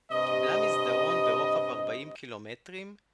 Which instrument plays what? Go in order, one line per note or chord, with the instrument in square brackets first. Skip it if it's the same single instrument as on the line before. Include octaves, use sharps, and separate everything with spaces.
[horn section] G2 C3 D#5